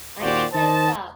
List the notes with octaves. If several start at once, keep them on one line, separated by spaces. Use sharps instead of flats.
D#2 A#2 F#4 G4 C5 D5
D#3 C5 D#5 A5